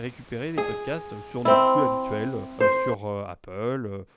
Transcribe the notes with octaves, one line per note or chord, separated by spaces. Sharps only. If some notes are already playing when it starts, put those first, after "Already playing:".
G#4
C4 E4
C5